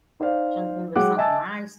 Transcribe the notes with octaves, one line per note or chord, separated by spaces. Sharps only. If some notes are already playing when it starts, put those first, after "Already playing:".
D#4 C5 D5 F5
F#3 G#3 F#5 G5 D6 F#6
D#5 E5 G#5 A5 E6 A6